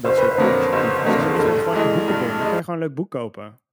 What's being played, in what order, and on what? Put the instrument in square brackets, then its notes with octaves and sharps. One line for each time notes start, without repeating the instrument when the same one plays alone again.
[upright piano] F#1 [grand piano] C5
[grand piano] B4
C5
[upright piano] F2 D3 F#3 A#3
F#1
F2 D3 F#3 A#3
[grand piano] G#4
[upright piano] G2 [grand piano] A4
[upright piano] E3 G#3
G2
G#3